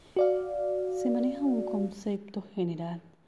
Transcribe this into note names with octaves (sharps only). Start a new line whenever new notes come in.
F#4 D5 F5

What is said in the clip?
Se maneja un concepto general